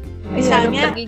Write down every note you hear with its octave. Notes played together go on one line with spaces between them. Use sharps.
D#3 F#3 G#3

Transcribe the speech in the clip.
Iya, misalnya gigi